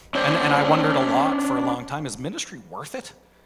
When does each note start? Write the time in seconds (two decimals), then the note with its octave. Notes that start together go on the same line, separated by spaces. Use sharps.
0.15 C#4 D4 C5 D5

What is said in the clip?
And, and I wondered a lot for a long time is ministry worth it?